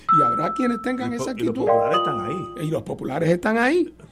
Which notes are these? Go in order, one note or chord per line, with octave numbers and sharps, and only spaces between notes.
E6
A#4 D5 D#5 F5 G5 C6
F4 D#6 F#7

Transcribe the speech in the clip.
Y habrá quienes tengan esa actitud. Y los populares están ahí. Y los populares están ahí.